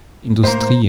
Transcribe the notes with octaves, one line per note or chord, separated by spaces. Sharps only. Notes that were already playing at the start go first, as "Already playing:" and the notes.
A2 A#3 C5 A#5